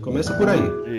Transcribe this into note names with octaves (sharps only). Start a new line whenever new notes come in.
E1
A2 E3 D5 F#6
C#3 G3 A3 B3
E4 F#4 G#4 D6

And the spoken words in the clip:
Começa por aí.